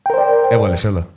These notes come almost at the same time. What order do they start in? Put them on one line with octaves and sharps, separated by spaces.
G5 A#4 C5 D5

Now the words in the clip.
Έβγαλες, έλα.